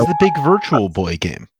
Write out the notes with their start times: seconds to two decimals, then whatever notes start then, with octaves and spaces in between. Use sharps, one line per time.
0.01 G#5
0.11 A5
0.20 G#5
0.29 A5